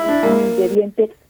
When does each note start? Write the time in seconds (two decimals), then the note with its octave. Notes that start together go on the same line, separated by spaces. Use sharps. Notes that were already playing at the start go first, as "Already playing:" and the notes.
Already playing: E4
0.08 D4
0.23 A#3